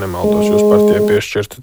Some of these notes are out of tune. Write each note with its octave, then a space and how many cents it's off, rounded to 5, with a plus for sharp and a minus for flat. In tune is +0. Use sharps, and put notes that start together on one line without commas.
G#3 +10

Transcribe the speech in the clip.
nemaldos, jūs partijai piešķirti.